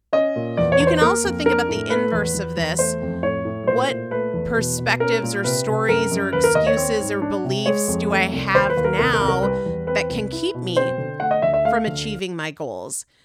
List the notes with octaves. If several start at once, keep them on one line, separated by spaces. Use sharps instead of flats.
C#4 D#5
A#2
E2 D5
C#5
E2
C5
A#3 A#4
F2
D4 A#4
A2
A3 B4
E2
E2
E2
A3 C5
F2
A2 C#5
A2
A#2 C5
A#2
A3 B4
E2
B2
B2
C#4 A#4
A#2
C3 B4
C3
F#2 A#4
F#2
D#2 B4
A#4
D#2 D#5
C#5
C4
G#2
D4
C3
G#3 C#5
F2
A3
C2
D#2 C5
B4
D#2
A#4
C2 A#4
A#4
C2
A#4
G3 B4
E2
C4 B4
C2
E4
B2
C4 C5
D3
A3 F#5
D#5
D2 E5
E5
A3 F5
D2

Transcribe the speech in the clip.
You can also think about the inverse of this. What perspectives or stories or excuses or beliefs do I have now that can keep me from achieving my goals?